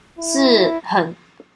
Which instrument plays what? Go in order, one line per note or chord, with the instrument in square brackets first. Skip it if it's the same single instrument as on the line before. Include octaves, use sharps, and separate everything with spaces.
[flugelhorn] E4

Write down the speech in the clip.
是很